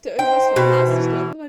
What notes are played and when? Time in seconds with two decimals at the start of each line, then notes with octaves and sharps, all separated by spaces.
0.19 D#4 C5 G5
0.56 B2
0.87 E3